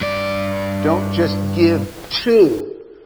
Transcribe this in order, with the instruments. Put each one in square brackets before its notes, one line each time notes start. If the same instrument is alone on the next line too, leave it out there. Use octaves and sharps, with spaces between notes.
[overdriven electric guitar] G2 D5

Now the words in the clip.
Don't just give to,